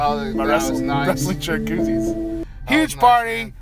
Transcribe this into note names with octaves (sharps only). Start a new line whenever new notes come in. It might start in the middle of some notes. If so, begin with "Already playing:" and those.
A3
E4
C4
D3
D3
A3
E4
E4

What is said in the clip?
Oh, my was nice. wrestling shirt koozies. Huge nice, party man.